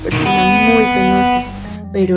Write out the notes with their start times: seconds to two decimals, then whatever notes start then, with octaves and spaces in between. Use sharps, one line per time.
0.12 B1 D#3
0.25 B3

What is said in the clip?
persona muy penosa, pero